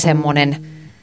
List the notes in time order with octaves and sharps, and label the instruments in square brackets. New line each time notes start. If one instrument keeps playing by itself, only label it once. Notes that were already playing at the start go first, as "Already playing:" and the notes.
[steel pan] D#3